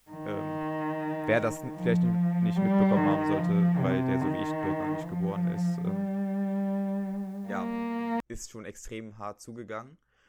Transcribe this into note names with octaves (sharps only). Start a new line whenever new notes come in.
D#3
F3
G3
D#3
F3
C3
D#3
F3
G3
A#3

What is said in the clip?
ähm, wer das vielleicht nicht, mitbekommen haben sollte, weil der so wie ich dort noch nicht geboren ist, ähm, ja, ist schon extrem hart zugegangen.